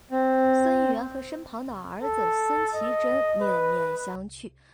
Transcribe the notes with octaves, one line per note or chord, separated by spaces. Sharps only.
C4
A4
D#5
B4